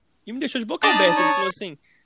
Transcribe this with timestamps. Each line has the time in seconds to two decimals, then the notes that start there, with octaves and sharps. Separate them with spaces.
0.83 D4 D#4 A5 D6 D#6
1.16 C#5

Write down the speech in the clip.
e me deixou de boca aberta? Ele falou assim,